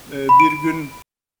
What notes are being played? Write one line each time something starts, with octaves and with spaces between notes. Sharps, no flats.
B5
D7
D7